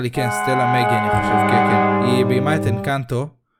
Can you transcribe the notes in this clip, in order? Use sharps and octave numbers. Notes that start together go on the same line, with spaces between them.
G#3 F#5
G#2 G3